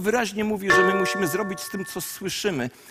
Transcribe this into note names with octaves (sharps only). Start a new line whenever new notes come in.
F#4 A#4 D5 C#6 F6 A6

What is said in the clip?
wyraźnie mówi, że my musimy zrobić z tym, co słyszymy.